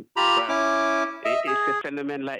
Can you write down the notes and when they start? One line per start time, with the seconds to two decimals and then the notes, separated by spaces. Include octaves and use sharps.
0.17 F4 G4 A#5 B5
0.49 C#4 E4 D6
1.25 D#5 E5
1.47 G#4